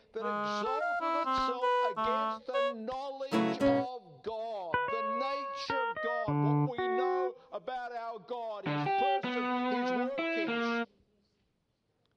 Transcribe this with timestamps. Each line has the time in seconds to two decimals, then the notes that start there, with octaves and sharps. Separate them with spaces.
0.22 G#3
0.64 A4
0.81 F5
1.01 E4
1.25 C4
1.63 B4
1.97 A3
2.54 C#5
3.31 C#3 F#3 A3 E4 F#4 B4
3.60 G#2 B2 C#4
4.74 B4
4.88 C#5
5.70 A#4
5.97 D#5
6.28 D3
6.78 F#4
8.67 D3
8.86 G4
9.24 B3
10.19 E4
10.48 A#3